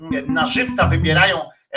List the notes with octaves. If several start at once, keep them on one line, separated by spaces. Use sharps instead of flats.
C4
C4
B3
C4
B3
F2 C3 F3
F3
D#3